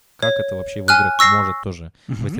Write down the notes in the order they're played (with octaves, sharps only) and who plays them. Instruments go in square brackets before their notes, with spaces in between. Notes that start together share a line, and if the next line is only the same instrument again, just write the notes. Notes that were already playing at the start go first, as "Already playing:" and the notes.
[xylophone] C#5
G#5 F6 F#6
C#6 E6 A#6 C7